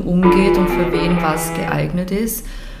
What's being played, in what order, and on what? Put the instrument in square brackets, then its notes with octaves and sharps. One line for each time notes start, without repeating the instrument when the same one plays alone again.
[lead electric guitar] D3 [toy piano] F4
[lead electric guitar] E3
[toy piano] F4
[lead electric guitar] D3
[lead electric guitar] B2 [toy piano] G#5
[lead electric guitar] D3 [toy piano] G#4
[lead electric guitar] F3
[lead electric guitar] E3 [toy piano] G#5